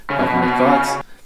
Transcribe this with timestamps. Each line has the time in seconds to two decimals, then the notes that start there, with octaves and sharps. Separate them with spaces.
0.10 C#3
0.19 B2
0.42 B2
0.66 C#3